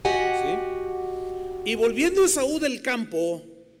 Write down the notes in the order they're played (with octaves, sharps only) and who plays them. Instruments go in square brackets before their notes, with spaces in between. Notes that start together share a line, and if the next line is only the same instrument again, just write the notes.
[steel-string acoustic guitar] F#4 G4 D#5 F#5 G#5